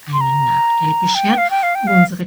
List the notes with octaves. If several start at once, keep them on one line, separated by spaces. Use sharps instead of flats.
C6
A#5
G5
F5
G5
F5
G5
F5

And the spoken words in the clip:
einen Nachteil beschert und unsere